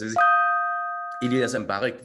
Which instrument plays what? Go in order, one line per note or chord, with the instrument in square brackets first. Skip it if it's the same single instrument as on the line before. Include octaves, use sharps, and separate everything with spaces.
[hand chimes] F5 D#6 G6